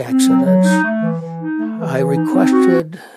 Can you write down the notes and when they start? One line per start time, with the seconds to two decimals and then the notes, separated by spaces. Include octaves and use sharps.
0.09 C4
0.27 F#3
0.46 F#3
0.64 D#4
0.84 A3
1.02 E3
1.21 E3
1.39 D#4
1.59 A3
1.77 E3
1.96 E3
2.15 D#4
2.33 C4
2.52 F#4